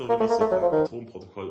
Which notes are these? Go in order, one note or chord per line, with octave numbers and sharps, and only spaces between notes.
A#3
A3
A#3
A3
F#3
F3
D#3